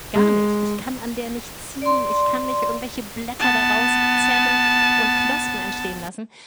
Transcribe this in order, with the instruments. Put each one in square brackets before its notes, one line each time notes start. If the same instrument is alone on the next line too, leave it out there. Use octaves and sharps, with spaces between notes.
[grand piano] G#3
[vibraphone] D5 C6
[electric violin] B3 A5